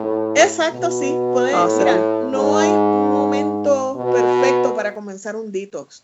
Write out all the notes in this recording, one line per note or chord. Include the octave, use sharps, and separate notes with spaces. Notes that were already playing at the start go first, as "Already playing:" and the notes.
Already playing: A2
B2
A2
G#2
B2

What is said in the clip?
Exacto, sí. Puedes, mira, no hay un momento perfecto para comenzar un detox.